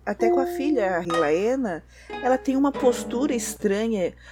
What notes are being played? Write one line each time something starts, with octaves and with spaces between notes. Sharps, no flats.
F4 F5
D#5 D#6
G#4 G#5
D3 G#3 A3 A#4 B4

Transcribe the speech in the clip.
Até com a filha, a Rilaena, ela tem uma postura estranha.